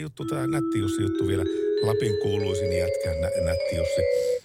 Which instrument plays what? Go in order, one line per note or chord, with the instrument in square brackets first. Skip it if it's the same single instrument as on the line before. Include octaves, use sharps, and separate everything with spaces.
[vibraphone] E4
F#4
G4
G#4
A4
A4
C#5
C#5
C5
C#5
D5
D5
C#5
C5
C5
B4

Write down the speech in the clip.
juttu, tämä Nätti Jussi juttu vielä, Lapin kuuluisin jätkä nä, Nätti Jussi,